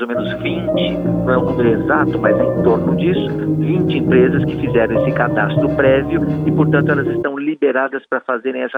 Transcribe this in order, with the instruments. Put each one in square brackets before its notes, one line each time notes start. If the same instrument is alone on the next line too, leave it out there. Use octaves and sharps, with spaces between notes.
[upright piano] B1 A#2 D#5
B1 A#2
D#5
A#1 A#2 D5
A#1 A#2
F#1 F#2 D#3 B4
F#1 F#2 D#3
B1 B2 A#4
B1 B2 D5
D5
F#1 F2 D#3 A#4
F#1 F2 D#3
G#1 G#2 D#3 G#4
G#1 G#2 D#3
F#1 F2 D#3 F#4
F#1 F2 D#3 A#4
D2 D3
D2 D3 B4
D#2 D3 D5
D#2 D3
D2 D3 D#5
D2 D3
G#1 F#2 D#3
G#1 F#2 D#3 F#4
B1 A#2
A#2 F4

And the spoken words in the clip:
ou menos 20, não é um número exato, mas é em torno disso, 20 empresas que fizeram esse cadastro prévio e, portanto, elas estão liberadas para fazerem essa